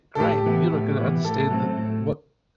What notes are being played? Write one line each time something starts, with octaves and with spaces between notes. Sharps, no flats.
A4
A2 G4
E3 B3 E4
A2
E3 B3 E4
A2 A4
F#3 A3 C4
A2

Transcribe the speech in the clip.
great. You're not going to understand the, what